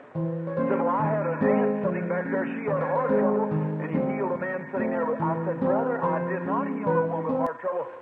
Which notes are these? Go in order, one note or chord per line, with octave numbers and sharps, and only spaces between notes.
E3 C5
C#5
G3 A#3 C#4 C5
D#3
G#3 C4
F3
A#3 C#4
D#3 C5
C#5
C5
G#3 C4
D#3
F#3 A3 C4
F#3
A3 C4
E3
G3 C4
F3 C5
G#3 C#4
E3 B4
C4